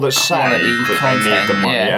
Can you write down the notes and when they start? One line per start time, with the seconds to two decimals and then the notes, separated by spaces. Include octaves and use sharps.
0.09 A6 E7
0.45 D#6 F#6 G6 A#6 C7
0.63 E6 A6
0.84 C#6 D#6 E6 G#6 C7 D#7
1.03 D#6 F#6 G#6 A6 B6 C#7
1.35 E6 F#6 G6 A6 B6 C7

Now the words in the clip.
that say quality that they need the money yeah.